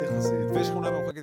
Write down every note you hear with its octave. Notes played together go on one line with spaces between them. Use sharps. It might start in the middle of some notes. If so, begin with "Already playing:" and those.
Already playing: F3 A#4 C5
A#2
A#4
F4
F3 G4
C5